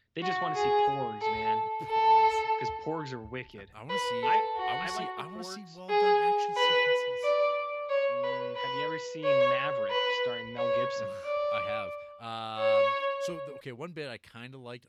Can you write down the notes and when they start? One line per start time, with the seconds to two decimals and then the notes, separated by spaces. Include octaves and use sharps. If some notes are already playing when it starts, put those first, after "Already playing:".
0.22 F#4
0.55 G#4
1.21 A4
1.88 A4
3.89 B4
4.23 A4
4.56 F#4
5.89 G#4
6.57 B4
7.23 D5
7.89 C#5
8.23 B4
8.56 B4
9.24 C#5
9.90 B4
10.57 C#5
11.25 D5
12.58 C#5